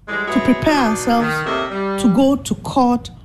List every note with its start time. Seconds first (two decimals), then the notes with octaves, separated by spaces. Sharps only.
0.08 A2 E3 G3 G#3
0.28 F#3 G#3 B3 E4 F#4 G#4
0.68 B2 D4 D#4
1.20 D#3
1.45 A2 C3 A#3 D#5 E5
1.70 G3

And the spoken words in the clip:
to prepare ourselves to go to court